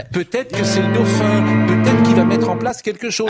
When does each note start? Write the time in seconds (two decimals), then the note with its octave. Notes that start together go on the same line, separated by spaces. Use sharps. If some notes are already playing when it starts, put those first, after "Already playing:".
0.53 A2 F3 G3
1.14 D4
1.86 D#3 A#3 A4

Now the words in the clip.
Peut-être que c'est le dauphin. Peut-être qu'il va mettre en place quelque chose.